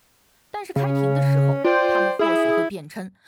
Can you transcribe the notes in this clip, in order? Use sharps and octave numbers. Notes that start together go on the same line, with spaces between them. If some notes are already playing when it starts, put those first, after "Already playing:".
C#3 C#4
F4 C5 D5 G5
E4 G#4